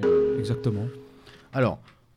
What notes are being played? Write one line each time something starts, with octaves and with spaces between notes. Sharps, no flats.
C4 G#4 A#4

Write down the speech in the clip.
euh, Exactement. Alors,